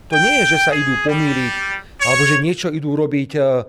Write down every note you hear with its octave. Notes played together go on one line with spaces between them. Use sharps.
G5
G#4
G3
C#5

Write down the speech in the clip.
To nie je, že sa idú pomýliť alebo že niečo idú robiť e,